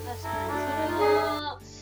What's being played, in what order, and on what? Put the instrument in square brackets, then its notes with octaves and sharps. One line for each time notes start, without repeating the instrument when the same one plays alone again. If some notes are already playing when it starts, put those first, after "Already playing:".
[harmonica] E4 A4 A#5
A3 D4 D5
A3 F4
[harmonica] C#4 D#4 D5 [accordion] G#4
[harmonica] E5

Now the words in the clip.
確かに。それは